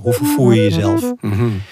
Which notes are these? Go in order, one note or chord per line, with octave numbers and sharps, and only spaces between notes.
B4
D4
G3
B4
E3
E4
B3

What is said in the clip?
Hoe vervoer je jezelf? Mhm.